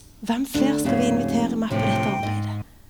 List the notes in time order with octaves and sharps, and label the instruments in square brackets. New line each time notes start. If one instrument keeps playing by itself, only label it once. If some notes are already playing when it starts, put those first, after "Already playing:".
[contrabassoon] D3 [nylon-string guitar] A3 D4
[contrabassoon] F1 [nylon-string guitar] G#2 C#3 G3
[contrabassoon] D2 [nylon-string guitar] A2 F3 [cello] C3 G5
[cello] G#2 [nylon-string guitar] D#5